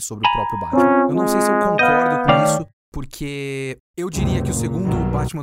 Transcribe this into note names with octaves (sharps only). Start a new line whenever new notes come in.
G#5 A#5 B5
C4 C#4 F4
G#3
B3 D#5 F5 G6
D#3 A3 C#5 D5 F5 G5
F#1 C#2 C3
A#2
B1 G2 B2 D#3 F#3